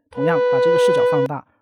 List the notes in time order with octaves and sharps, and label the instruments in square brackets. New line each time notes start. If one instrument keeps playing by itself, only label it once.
[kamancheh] B4